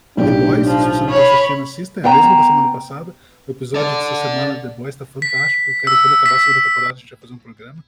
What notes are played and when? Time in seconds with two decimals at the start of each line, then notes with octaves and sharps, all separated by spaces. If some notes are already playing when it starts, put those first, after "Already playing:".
0.17 B1 A2 D4 G4
0.67 F3
1.10 C#5 B5
2.04 B3 G5 A#5
3.74 A4 D5
5.22 B6
5.87 E6
6.26 B6